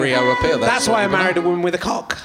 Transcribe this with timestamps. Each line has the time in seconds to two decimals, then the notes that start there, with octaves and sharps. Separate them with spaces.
0.11 C#4 B4
0.44 B3 B4
0.77 C#4
1.11 C#4 G#4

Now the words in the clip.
Rio appeal, that's what why I you've been married a woman with a cock.